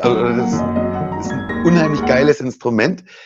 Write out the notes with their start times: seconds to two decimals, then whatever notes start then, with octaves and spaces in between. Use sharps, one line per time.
0.04 F#3 F#5
0.22 G#5
0.28 A#3
0.40 F#5
0.53 F#2
0.59 D#5
0.76 F#3 D#5
0.95 F#5
1.01 F#2
1.12 A#5
1.25 G#1
1.30 G#6
1.49 D#2 A#6
1.67 A#6
1.73 G#3
1.84 C#6
1.97 D#2
2.03 F#5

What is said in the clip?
Also das ist, das ist ein unheimlich geiles Instrument.